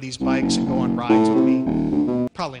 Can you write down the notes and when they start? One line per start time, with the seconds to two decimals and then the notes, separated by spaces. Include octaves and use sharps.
0.20 C2
0.41 F#1
0.66 F#1
1.09 A2
1.35 C3
1.66 D#1
1.91 D2
2.07 B2